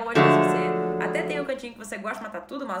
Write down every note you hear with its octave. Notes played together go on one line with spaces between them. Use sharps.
D3 F3 F#3 G#3 A3